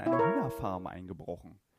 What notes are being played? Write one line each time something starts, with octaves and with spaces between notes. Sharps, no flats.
E4
C#5
A#4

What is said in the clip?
eine Hühnerfarm eingebrochen.